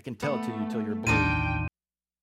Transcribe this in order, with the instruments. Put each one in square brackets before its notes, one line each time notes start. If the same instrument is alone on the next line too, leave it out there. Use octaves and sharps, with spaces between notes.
[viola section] A3 [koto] B3 F#5
[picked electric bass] A1 D#2 [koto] D4 D#4 F4 [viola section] G5 [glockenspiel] D#7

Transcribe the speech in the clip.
can tell it to you till you're blue.